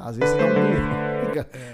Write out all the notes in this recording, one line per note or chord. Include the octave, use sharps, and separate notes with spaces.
D3 B4
A3 C5
D3